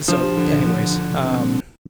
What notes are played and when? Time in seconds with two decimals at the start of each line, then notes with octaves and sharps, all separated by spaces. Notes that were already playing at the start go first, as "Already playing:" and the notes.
0.08 F3 D4
0.23 G4
0.37 D3 F3
0.52 A#2
0.66 D3 F3
0.81 F3
0.96 D4
1.10 C3
1.25 C4
1.39 G3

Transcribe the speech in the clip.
So, Yeah. anyways, um,